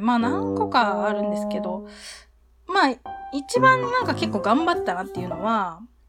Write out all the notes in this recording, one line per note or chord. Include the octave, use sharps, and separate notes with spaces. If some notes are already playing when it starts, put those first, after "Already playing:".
G2
G#3
G5
C3
C#6
G#1
A2
C5
F#5
G4
B1
E5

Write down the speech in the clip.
まあ何個かあるんですけど、まあ、一番なんか結構頑張ったなっていうのは、